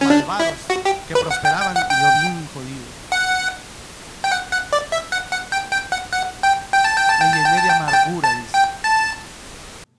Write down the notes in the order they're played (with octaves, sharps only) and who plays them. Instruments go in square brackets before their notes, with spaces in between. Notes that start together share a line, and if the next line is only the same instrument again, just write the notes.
[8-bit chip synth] C#4
D4
E4
F#4
G4
B4
F#5
G5
G5
F#5
G5
F#5
G5
F#5
F#5
D5
E5
F#5
F#5
G5
G5
F#5
F#5
G5
G5
A5
G5
A5
G5
A5
G5
A5
G5
A5
G5
A5
G5
A5